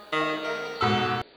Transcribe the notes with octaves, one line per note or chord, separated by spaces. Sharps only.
D#3
A#4
G#2 B2 A4 E6